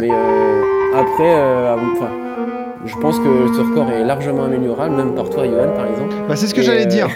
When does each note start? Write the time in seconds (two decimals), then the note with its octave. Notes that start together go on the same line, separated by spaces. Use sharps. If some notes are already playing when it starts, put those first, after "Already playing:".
0.09 G4 A5
0.27 A#5
0.63 C6
0.81 B5
0.98 A5
1.16 A#5
1.34 C6
1.52 F#4
1.75 F4
1.99 B3
2.23 B3
2.36 A#3
2.46 B3
2.93 A#3 B5
3.04 B5
3.11 A#5
3.29 B5
3.46 B5
3.81 G5
3.92 F#5
4.00 F5
4.17 B4
4.35 A#3 A#4
4.53 A3 G#4
4.71 B3 G4
4.84 B3
4.88 C4 G#4
5.00 G#4
5.06 F#3 A4
5.24 A#4
5.30 G3
5.42 B4
5.52 G#3 D5
5.59 D#5